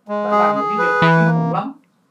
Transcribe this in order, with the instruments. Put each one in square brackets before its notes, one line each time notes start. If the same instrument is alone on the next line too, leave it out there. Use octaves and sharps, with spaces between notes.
[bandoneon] G#3
G#4
G#4
B4
[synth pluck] E3 [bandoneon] E4
[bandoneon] A#3